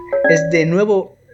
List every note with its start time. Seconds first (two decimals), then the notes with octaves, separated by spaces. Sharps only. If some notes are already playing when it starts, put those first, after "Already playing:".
Already playing: F4
0.13 C#5
0.24 C#4 D5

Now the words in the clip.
Es de nuevo